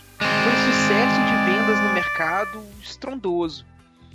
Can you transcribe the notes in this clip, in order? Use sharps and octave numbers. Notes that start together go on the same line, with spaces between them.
G#3 C4 D5